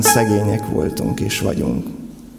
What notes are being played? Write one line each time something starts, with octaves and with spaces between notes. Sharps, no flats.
A4 G#5